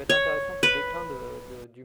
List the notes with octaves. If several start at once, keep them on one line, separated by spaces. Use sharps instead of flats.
C#5
B4